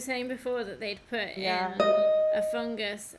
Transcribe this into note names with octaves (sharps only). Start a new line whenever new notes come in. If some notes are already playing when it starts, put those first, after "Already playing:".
D#5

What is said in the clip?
saying before that they'd put Yeah. in a fungus